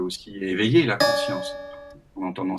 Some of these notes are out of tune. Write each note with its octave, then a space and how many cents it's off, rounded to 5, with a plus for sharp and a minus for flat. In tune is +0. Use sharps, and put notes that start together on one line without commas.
D4 -40 D5 +25 G#5 +0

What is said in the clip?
aussi éveiller la conscience en entendant